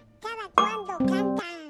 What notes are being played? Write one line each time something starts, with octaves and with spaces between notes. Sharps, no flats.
D6
G3 C4